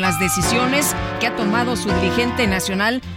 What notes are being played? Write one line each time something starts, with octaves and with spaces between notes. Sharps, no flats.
G5 D#6 E6 D7
D3 F3 F#3 A3 F4 F#4
F3 D4
F3 B3 D#4 F4 B4 F5